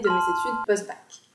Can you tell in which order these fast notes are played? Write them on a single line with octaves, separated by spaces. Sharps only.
F6 C6 A5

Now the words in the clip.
de mes études post-bac.